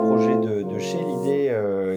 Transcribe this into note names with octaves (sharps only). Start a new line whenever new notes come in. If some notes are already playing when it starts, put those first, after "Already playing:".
Already playing: A2 A3 C4 F4
C#3 F#3 A#3 F4